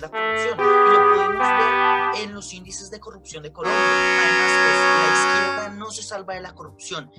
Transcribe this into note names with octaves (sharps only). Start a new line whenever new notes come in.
A3
B3 G4 G#4
B3 A5
F#3 B3 C#4